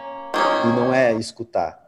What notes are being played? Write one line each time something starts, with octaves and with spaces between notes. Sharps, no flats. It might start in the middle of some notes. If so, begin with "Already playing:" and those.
Already playing: A#3 C#4
D#3 A#3 C#4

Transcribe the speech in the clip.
e não é escutar.